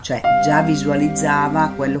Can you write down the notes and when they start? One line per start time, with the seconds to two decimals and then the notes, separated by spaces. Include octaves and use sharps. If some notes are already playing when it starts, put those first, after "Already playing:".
0.24 G3 C4 G4 F5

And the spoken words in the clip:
cioè già visualizzava quello